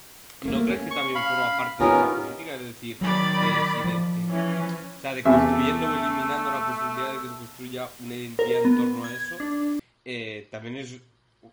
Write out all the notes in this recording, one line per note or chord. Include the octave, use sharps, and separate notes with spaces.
A3 A#3
C#4
C#6
F5 B5
B3 C#4 D#4 F4 G4 A#4
D#3 F#3 D5 B5
F3
E3 C#4
E2 C3 A3 E5
A#4
B3
G#6
D4